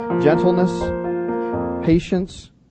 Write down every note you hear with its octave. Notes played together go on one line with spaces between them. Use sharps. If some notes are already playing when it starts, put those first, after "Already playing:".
Already playing: A#3
F3
A#3
F3
C5
F4
A#3
F2